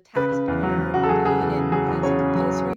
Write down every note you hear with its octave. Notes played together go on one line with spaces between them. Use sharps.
C#3 B4
C#3
E2
F#3
F#3
C#3 F#4
A4
F#3 G#4
C#3 G#4
E2
C#3
F#3 G#4
E2
C#3 C#5
C#3
F#3